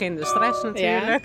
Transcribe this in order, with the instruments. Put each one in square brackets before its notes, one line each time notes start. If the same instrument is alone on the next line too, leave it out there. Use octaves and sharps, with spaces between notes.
[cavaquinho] F#4 D5 D#5 D6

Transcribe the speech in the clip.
in de stress Ja. natuurlijk.